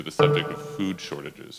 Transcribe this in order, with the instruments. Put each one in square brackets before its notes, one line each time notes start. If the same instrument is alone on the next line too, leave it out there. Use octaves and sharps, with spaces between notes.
[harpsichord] D3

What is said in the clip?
the subject of food shortages